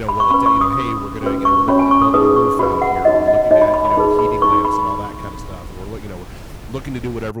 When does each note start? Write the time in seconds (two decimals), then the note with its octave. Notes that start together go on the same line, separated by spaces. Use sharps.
0.09 B5
0.20 C#6
0.30 C#4 B5
0.34 B4
0.46 C#6
0.61 D#6
0.77 F#4 B4
1.23 C#4 F#4 B4
1.45 C#6
1.68 C#4 F#4 C#5 B5
1.79 G#5
1.91 C#6
2.02 D#6
2.14 D#4 G#4 B4 D#6
2.36 C#6
2.59 F#4 B4 B5
2.82 F#5
3.05 D#4 F#4 C#5 D#5
3.28 D#5
3.51 D#4 F#4 C#5 D#5
3.62 B5
3.74 B5
3.85 B5
3.97 D#4 G#4 B4
4.19 B5
4.42 D#4 B4 C#6
4.65 B5